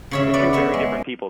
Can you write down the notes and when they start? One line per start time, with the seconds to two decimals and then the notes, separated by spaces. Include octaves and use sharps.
0.11 C#3 C#5 E5
0.33 B3 D5 F#5
0.53 B3 C#5 E5
0.74 G#3